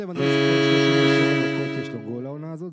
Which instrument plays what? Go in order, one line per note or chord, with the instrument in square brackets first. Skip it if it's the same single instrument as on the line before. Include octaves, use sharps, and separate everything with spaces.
[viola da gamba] C#3 E4